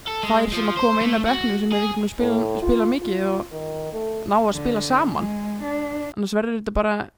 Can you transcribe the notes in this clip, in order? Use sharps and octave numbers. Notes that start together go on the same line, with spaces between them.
A4
G#3
F3
C5
A3
F#4
G#4
A2
F4
F4
D#3
A3
D3
G#3
D4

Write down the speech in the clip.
þær sem að koma inn að bekknum sem eru ekki búin að spila, spila mikið og ná að spila saman annars verður þetta bara